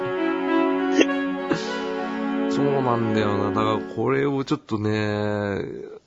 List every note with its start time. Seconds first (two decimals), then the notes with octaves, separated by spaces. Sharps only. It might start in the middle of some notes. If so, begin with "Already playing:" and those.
Already playing: F#3 C#4
0.18 E4
0.48 E4
0.79 F#4
1.07 C#5
1.37 F#3 A3 C#4 C#5
1.67 B4
1.96 F#4